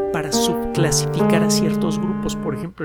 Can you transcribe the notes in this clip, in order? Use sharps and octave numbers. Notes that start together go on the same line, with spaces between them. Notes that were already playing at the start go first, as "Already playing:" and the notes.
Already playing: D4 G4
A#3
D3
G#3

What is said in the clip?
para subclasificar a ciertos grupos. Por ejemplo,